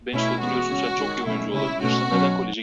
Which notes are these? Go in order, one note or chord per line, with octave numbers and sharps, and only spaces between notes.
B2 A3 C#4 E4
E3 G#3 B3 F#4
C#3 G#3 C#4
D#3 G#3 C#4
B2 F#3 A3 C#4 E4
C#3 G#3 C#4 E4
B2 A3 C#4 F#4
B2 F#3 C#4